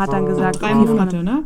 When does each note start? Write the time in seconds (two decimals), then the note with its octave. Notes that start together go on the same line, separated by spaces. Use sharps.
0.07 C#3
0.18 D3
0.68 C#3
0.84 D3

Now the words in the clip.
hat dann gesagt, Ach, drei okay, Monate, ne?